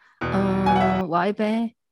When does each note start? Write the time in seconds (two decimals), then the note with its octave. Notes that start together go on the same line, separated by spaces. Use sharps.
0.21 E2 B2
0.66 E2 B2 G#5
0.76 F#5
0.81 E5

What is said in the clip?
嗯，我要一杯。